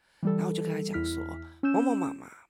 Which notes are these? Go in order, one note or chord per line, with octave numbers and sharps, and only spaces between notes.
E3 G3 A4
E2 E4 F6 B6
C#4 E6 G6 E7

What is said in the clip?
然后我就跟她讲说：某某妈妈，